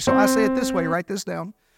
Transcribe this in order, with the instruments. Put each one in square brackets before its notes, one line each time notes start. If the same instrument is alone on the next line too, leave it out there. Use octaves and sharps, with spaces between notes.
[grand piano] C4